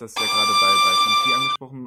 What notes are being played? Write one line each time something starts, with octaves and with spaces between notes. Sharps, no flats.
D6